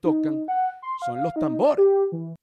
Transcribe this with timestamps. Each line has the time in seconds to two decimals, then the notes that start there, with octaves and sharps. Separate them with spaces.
0.05 D#4
0.48 F#5
0.82 C6
1.02 F5
1.36 D#4
1.64 D5
1.78 G4
2.12 E3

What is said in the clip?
tocan, son los tambores.